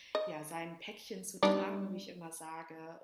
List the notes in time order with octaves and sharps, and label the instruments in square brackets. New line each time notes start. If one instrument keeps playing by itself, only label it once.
[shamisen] D#5
[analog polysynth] G3 [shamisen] B3 D4 D#4